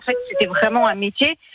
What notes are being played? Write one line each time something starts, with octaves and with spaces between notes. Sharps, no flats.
B4
C#5
D5
E5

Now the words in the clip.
fait, c'était vraiment un métier